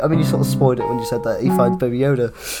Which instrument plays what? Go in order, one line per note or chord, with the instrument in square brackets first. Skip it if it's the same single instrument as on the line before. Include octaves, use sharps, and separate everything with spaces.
[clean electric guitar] C#2 C3 G3 C4 D4 D5
A#4 G#5 A#5
F#3 F#4 G#5